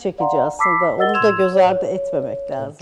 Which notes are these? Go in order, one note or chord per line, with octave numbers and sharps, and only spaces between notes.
D5 F5 F#5 A#5 C6
A5 B5 D6 E6 B6 C7
A#4 D#5 F#5 E6 A6 G7
C6 E6 G#6 E7 F7
C#5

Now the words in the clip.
çekici aslında onu da göz ardı etmemek lazım.